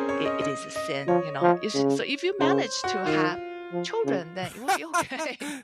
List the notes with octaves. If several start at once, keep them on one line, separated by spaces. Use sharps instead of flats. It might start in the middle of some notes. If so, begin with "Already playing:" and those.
Already playing: C4 C#4 G#4 A#4 C5
C#5
D#5
D#5
D#5
F3 C#5
F3
C#3
C#3 C5
F#4
D#3 F4
F3
C#3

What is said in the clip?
it, it is a sin, you know. It's, so if you manage to have children, then it will be okay.